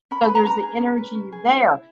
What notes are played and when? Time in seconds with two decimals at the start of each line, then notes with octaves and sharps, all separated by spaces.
0.11 C#4 B5
0.23 B5
0.29 B4
0.35 A#5
0.46 C#4 A#5
0.63 G#4
0.80 C#4
0.98 B4
1.15 C#4
1.32 G#4
1.50 E4
1.67 E4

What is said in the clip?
So there's the energy there.